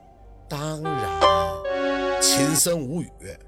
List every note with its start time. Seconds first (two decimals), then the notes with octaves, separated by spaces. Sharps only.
0.85 G4
1.21 G3 D5 C6
1.65 C#4 F#4 C#5